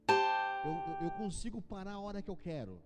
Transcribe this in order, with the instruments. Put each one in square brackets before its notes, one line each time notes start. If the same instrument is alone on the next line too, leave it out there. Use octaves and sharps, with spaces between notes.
[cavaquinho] G4 C5 [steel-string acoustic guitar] A5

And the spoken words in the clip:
eu, eu consigo parar a hora que eu quero.